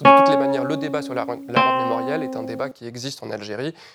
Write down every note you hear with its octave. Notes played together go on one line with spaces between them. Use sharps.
C#4
C4